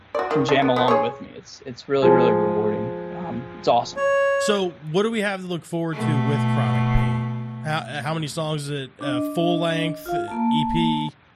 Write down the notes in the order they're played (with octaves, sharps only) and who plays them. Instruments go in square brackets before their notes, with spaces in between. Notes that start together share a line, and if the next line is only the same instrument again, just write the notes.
[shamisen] F#4 D5
D#3
D4
B3
F3 B3
G#4 C#5
[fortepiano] F3 G#3
[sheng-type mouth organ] C#5
[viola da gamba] B2 A3
[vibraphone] D4 D#5
F4 F5
A#3 A5